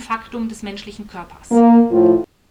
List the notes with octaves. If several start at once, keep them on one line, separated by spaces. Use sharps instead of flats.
A#3
A2 F3